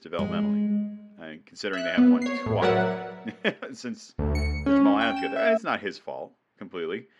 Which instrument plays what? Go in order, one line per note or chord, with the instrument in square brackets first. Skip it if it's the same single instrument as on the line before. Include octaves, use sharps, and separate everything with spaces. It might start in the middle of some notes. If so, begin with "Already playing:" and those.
[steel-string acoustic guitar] G#3
[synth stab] E5 F#6
B3
C#5 C7
A2
F#3 A#4 B4 D5 E5 F#5
[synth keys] D2
C#7
C#4
G5
E7
E5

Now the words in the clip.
developmentally, mean, considering they haven't won squat since the Jamal Adams got there, and it's not his fault completely.